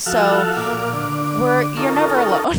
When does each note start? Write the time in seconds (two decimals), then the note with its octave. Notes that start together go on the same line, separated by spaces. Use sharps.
0.06 F3 F#4 A4 E5 F5
0.57 A#2 F5 D6
0.93 D3 D6
1.77 C#4 D#4 F4 A4 A#4